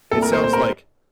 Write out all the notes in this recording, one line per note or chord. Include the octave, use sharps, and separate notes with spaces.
C2 A#2 A3 A4
A#4
C5
C5
A#4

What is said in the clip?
It sounds like